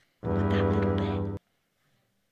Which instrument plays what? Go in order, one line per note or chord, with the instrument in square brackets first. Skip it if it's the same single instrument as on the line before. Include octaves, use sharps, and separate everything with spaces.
[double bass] E2 G2